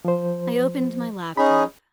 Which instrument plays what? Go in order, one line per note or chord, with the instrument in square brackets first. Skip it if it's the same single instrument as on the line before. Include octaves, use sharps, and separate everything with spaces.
[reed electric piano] F3 C5
[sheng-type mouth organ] C#4 D#4 G#4 [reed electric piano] B5